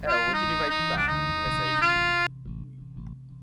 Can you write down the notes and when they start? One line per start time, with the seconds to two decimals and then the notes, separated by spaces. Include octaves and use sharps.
0.08 F4
0.34 D#4
0.70 D#4
0.97 D4
1.08 D#4
1.82 F4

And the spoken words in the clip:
É, onde ele vai estar? Ele vai sair.